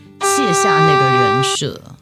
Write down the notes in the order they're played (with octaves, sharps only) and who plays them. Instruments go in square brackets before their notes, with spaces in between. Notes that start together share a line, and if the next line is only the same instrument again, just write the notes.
[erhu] G4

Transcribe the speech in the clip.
卸下那个人设。